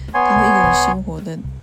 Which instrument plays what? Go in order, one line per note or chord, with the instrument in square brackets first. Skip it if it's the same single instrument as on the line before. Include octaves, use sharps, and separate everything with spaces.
[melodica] B3 C#5 G#5 C6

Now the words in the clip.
他会一个人生活的。